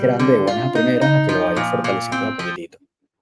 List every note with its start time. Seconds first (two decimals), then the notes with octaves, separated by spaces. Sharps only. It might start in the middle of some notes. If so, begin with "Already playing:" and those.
Already playing: G3
0.19 D3
0.47 F4
0.75 D#4
1.01 D#4
1.29 F3
1.56 A#2
1.84 A#2
2.12 C4
2.39 F3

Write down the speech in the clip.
grande de buenas a primeras a que lo vaya fortaleciendo a poquitito.